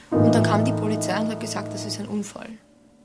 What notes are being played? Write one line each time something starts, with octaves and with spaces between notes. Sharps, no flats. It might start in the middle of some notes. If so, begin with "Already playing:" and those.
A2 E3 A#3 B3 D#4 F4